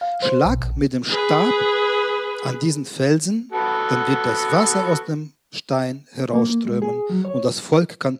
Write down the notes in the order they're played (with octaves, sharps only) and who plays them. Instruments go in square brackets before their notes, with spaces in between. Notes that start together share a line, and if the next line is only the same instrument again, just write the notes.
[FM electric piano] F5
C5
B1
A#1
[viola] G#4 B4
[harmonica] B3 F#4 A4
[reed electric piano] A#3
G#3
G#4
F#3
C#5